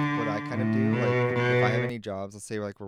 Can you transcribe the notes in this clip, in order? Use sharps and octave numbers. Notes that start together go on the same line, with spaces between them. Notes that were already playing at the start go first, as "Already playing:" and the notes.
Already playing: D3
A2
B2
B2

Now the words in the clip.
What I kind of do, like if I have any jobs, let's say like we're